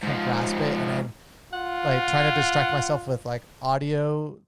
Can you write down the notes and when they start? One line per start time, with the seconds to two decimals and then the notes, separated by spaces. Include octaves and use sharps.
0.03 G#2 F3
1.53 F4 F#5